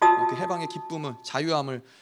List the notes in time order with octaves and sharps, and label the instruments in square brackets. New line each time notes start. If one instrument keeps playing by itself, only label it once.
[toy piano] F4 F#4 D#5 A5 D#6 E6